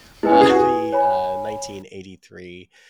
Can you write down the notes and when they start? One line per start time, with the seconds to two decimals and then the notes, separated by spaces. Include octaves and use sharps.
0.23 G#3 E4 B4 G#5
0.32 C#4
0.41 G#4
0.49 F#4
0.57 G#4
0.93 C#5 G#5 B5